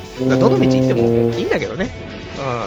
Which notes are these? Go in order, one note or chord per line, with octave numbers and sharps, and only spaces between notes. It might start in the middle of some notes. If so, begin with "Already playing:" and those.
C3
C3
A#2